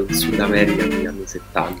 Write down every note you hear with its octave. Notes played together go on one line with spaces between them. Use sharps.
E3 A#3
B3
G3 A3 D4
F#3
E3 G3
F#3
G3 A3 D4
G3